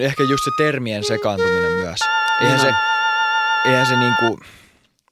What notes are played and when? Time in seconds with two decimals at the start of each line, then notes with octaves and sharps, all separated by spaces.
0.17 D#6
1.00 G#4
1.37 A#4
2.01 A5 F6